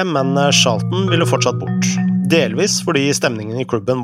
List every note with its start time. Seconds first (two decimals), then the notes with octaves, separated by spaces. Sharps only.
0.18 F3
0.48 A#2
0.77 A#2
1.08 B2 F#4
1.37 B2
1.67 F#3
1.97 F#3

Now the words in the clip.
men Charlton ville fortsatt bort. Delvis fordi stemningen i klubben